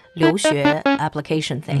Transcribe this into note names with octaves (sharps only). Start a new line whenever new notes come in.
E4
D#4
D4
C#4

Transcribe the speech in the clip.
留学 application thing.